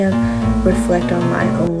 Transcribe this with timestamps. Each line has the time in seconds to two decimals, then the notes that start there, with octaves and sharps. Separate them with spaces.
0.12 A#2
0.42 A2
0.71 A#2
1.01 B2
1.21 C3
1.41 A2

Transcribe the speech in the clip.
of reflect on my own